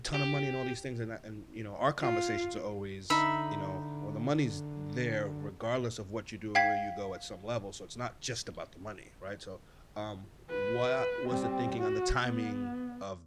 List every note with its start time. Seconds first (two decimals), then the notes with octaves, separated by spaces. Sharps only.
0.14 G4
2.01 F4
3.10 D3 D#4 E5 B5
6.55 F5 G5 G#6 B6
10.50 B4
11.29 G3 C4
11.78 F#4
12.23 B3